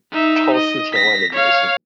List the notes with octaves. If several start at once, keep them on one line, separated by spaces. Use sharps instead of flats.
D#4 E5
D#5
A#6 B6
C#5 F5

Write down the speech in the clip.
超四千万的年薪。